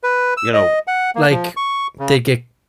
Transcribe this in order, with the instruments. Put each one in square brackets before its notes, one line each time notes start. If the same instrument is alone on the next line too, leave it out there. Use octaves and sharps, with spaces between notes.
[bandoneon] B4
E6
D#5
F#5
A#3
F3
C#6
C#3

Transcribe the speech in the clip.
You know, Like they get